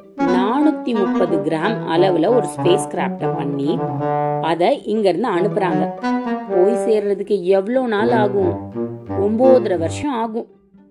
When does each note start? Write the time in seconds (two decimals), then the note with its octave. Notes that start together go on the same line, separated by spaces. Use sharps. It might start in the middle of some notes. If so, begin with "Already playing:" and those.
0.19 C#4
0.27 B3
0.60 C#4
0.94 A#3
1.04 B3
1.14 A#3
1.28 G3
1.62 E3
1.96 D3
2.29 D3
2.57 C#3
2.64 D3
2.98 F#3
3.21 D3
3.32 E3
3.65 E3
3.77 D3
3.87 C#3
3.99 D3
5.35 E3
5.57 E3
5.69 F#3
6.03 B3
6.26 A#3
6.48 G3
8.01 A#2
8.07 B2
8.41 G2
8.74 A#2
9.08 G2
9.43 A#2
9.76 G2